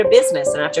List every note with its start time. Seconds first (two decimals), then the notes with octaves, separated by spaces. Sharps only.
0.04 C5
0.46 D5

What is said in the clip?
a business and after